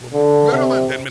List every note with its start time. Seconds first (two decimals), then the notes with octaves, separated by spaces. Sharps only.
0.13 D3
0.51 C3